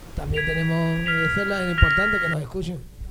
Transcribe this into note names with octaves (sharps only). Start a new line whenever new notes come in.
G#6 B6 D7 F7
F6 B6 F7
F6 A#6 F7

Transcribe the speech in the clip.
También tenemos, eso es lo importante, que nos escuchen.